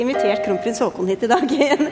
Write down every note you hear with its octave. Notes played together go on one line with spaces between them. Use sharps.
G4 D#5 F5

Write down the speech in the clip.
invitert kronprins Haakon hit i dag.